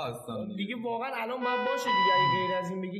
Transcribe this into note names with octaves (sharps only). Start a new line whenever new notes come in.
B4
B5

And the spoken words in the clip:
هستم. دیگه واقعا الان باید باشه دیگه اگه غیر از این بگی